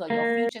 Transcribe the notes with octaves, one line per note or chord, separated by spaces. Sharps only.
A#3